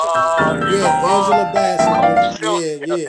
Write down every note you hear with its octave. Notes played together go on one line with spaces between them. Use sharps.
E6 G6
E2 C#3 G3 A#3 D4 F6 A6
E6 G6
G5 A#5
G5 A#5
F5 A5
E5 G5
A1 G2 F3 A#3 E5 G5
A5
G5
D5 F5
F5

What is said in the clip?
Uh, yeah, know, uh, Angela Bassett. Still, yeah, yeah.